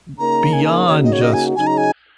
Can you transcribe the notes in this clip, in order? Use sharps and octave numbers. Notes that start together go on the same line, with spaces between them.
C#3 A#3 D#4 A#4 A#5
G#5
G#5
C#3 A#3 D#4 F#4 C#5
D#5
C#5
D#5
G#5
C#3 F#3 D#4 G#4 G#5
A#5
G#5